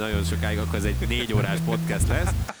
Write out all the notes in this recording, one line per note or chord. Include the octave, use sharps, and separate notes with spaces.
E2
B1
A#2 C#3
E3
A#1 E2 A2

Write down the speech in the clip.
nagyon sokáig akkor ez egy négy órás podcast lesz,